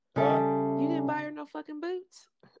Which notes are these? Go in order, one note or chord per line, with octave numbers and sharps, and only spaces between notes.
C#3 G3 A4 E5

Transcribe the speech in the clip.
huh? You didn't buy her no fucking boots.